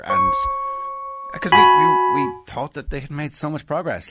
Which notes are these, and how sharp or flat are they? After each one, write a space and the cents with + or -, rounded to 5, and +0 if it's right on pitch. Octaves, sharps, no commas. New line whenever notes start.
C5 +45 C#6 +0
F#4 -5 G#5 +20 B5 +0